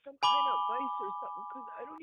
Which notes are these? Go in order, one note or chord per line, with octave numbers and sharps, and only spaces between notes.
G#5 B5 D6 G7